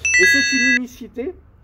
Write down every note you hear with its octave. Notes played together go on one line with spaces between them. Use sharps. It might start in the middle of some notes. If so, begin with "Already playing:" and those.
E7
B6
G#6